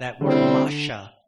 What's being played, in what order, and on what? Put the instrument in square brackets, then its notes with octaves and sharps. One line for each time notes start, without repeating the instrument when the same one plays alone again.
[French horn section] A2 G3 C4 E4 [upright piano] D3